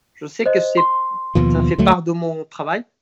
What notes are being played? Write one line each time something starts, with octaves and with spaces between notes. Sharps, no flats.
C5 D#5
C6
D#2 B2 F3
D2 F#3 A3